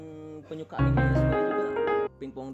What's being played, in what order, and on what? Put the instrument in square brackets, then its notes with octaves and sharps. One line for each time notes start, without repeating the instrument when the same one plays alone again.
[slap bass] C2 C3 D#3 [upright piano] C#4
[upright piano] C4
D#4
G#4
G#4
A#4
G#4